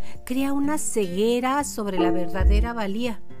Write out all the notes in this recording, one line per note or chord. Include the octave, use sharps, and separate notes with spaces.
E4 A4 F5
A1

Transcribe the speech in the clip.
crea una ceguera sobre la verdadera valía.